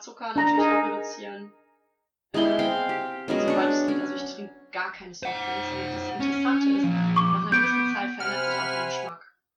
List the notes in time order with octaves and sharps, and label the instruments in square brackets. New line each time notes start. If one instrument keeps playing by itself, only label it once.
[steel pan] D4 A#5
[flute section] D#4 G#4 A#4
[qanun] G#3 B3 E4 C6
C4 F5 G5
G4
F#3 G#3 B3 C#4
D4 C#6
C#4
[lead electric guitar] C5 F#5
C#4
A#2 F3
[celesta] C#6 D6
[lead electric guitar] B3 [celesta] G6 D7
[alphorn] C3 [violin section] C5 G#5 B5 [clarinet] F#5 [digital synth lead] F6